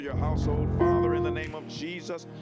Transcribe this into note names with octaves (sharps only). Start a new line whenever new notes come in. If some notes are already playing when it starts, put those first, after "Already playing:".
F1 B1
F4